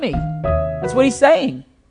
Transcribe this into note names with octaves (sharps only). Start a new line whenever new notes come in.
D#3 D4 F5
D#2 C3 C#5 E5 D#6
F#4 B4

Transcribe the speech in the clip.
me. That's what he's saying.